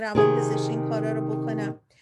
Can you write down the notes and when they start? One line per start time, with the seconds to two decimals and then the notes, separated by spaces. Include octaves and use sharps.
0.15 C3 D#3 G#4